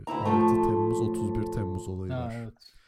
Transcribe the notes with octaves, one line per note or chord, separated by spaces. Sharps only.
D2 G2 E4 A#5
A2 F3 A3